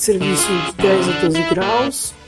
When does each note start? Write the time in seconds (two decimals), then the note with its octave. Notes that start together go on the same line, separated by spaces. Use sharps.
0.22 D3
0.39 F4 G#4
0.79 F#2 C3
1.07 D3 D4
1.35 E4
1.61 A#3 D5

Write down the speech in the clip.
serviço de 10 a 12 graus,